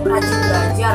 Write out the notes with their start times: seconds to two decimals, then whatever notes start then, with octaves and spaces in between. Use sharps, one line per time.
0.22 G#4
0.32 A4
0.43 G#4
0.54 A4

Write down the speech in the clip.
rajin belajar